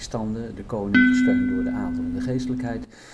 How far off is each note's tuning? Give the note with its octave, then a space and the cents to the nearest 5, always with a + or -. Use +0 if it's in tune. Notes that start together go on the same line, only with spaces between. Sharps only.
B3 +40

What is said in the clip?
standen, de koning gesteund door de adel en de geestelijkheid.